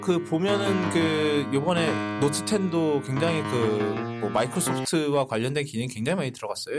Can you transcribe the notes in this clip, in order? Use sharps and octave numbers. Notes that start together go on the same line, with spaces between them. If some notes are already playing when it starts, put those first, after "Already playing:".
Already playing: G#2
A2
G#2
G2
G#2
A2
G#2
A2
G#2
G#2
A#2
A2
A#2
C3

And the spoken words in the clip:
그 보면은 그 요번에 노트 10도 굉장히 그 뭐 마이크로소프트와 관련된 기능이 굉장히 많이 들어갔어요